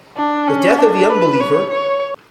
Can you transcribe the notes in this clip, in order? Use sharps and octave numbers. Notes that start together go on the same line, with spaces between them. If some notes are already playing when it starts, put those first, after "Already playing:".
D4
C#4
D4
B4
C#5
C#5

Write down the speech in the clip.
The death of the unbeliever